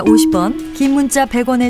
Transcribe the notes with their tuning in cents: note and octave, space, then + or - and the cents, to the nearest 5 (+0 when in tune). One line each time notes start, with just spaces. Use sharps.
D#4 +30